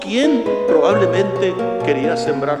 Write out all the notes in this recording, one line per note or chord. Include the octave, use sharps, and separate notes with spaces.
E4 A#4
G#3 B4
C#4 B4
A#2 C#5
B2
F#3
A#3
B2
A#3
C#3